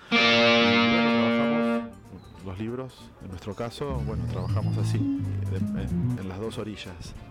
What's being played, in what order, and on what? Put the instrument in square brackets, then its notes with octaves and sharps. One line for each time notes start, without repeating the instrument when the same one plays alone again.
[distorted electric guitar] A#3 D5
[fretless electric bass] C#2
D#1
G2
A1
C#4
G1
G#3
B1
F2
B2